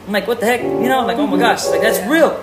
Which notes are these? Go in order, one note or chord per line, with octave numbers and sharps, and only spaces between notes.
A#2 D3 C#4 F4 G4
A#3
C#3 F3 G3 D4 F#4 G4
F4 G4 G#4 B4 C#5 D5